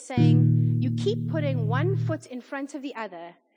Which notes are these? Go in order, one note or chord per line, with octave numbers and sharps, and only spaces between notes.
A#2 D#3